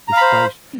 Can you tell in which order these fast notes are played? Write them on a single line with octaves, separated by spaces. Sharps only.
A#5 F5 B5 C5